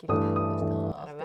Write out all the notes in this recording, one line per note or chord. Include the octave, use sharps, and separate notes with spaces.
G2 E3 A3 D#6
D#6
G2 E3 A3